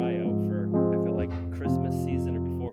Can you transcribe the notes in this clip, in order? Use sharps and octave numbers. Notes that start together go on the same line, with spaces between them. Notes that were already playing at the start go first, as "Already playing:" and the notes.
Already playing: G#2 F3 G#3 C4
G#2
F3 G#3 C4
F2
C3 F3 C4 F4
F2